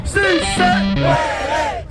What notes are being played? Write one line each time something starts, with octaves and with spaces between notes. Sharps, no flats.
C#5 D5
G3 G5
G3 B3
G3
C#3